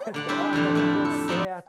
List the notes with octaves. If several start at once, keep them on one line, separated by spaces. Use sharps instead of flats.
D3 D5 F#5
G3 C4 D4 E4 G4
F2 A2 D3 E3
F2 D4 E4
A4
F3 B3 C4 D4 D#4